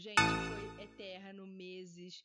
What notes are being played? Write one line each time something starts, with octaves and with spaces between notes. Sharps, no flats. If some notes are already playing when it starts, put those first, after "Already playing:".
A1 A5 D#6 F#6 C#7